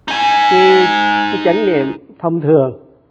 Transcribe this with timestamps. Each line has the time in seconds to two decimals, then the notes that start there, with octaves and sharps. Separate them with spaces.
0.08 D#4 G#5